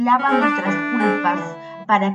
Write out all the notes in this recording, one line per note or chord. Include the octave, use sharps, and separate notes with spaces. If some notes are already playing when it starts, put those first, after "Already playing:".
C#4
G#3 C4
D4
E3 D4
G#3 C4
E3 E4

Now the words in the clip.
lava nuestras culpas para